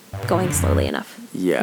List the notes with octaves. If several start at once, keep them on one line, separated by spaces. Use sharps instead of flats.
G2
B2
A2
D3
F2